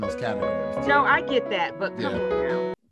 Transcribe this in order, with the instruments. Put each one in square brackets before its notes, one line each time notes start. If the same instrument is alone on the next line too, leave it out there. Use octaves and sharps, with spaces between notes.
[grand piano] C#5
[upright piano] B3 [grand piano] B4
[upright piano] G#3
[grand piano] B4
[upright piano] G#3 [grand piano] C#5
[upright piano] B3
[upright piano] C#3 [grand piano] C#5
[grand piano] G#4
[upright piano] B3 [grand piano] B4
[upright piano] C#3 [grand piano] B4
[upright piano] B3 [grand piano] C#5
[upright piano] E4
E4
F#3
F#3
[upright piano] F#3 [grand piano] B4
[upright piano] E4 [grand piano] G#4
[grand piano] B4
[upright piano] F#3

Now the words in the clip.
those categories. Too. No, I get that, but come Yeah. on now.